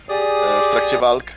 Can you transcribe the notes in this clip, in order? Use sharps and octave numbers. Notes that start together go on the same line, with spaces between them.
G4 G#4 D5 D#6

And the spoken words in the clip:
e, w trakcie walk.